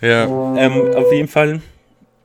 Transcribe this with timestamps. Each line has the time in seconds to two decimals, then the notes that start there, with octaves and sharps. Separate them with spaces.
0.19 C3
0.75 B4